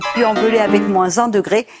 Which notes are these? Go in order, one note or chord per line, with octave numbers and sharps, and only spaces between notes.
D5 G#5 B5 C6 D6 E6
D4 B5 F6 D#7
B3 D#4 F#4 D#5 F5
G#3 A#3 D4 G4